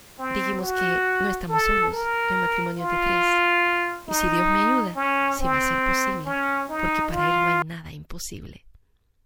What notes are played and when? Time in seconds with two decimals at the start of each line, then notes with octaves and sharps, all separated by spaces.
0.19 C4
0.62 F#4
1.49 A4
1.92 A#4
2.79 F4
4.08 D#4
4.96 C#4
5.39 C4
6.25 C#4
6.68 D#4
7.12 F4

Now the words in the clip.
dijimos que no estamos solos, el matrimonio de tres. Y si Dios me ayuda, sí va a ser posible, porque para Él no hay nada imposible.